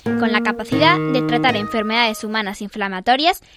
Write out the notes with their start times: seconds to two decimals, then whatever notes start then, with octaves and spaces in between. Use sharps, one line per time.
0.06 A#3
0.72 D#3
1.49 D#5